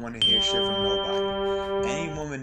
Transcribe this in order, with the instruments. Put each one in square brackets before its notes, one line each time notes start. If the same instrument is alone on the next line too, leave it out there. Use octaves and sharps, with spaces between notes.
[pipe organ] G3 [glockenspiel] G7